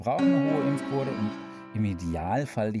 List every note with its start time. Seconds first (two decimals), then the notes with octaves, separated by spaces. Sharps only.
0.19 C3 C#4
0.46 G3 C4 E4
0.73 C3
1.01 G3 C4 E4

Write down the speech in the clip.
brauchen eine hohe Impfquote und im Idealfall die